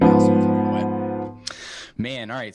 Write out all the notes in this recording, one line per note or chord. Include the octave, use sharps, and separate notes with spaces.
G#2 F3 B3